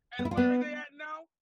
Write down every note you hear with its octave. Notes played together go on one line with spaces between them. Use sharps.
B3
E4
F4
B3